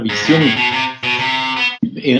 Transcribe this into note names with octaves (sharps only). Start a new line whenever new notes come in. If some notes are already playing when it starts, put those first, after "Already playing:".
G#2
A2
A2
B2
C3
B2
C3
B3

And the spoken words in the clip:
visión. Eh,